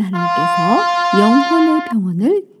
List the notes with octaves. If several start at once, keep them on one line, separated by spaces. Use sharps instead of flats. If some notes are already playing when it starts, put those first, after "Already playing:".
F4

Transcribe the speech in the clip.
하나님께서 영혼의 병원을